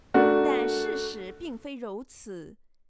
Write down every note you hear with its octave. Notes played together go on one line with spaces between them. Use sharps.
A3 D4 F#4 A#4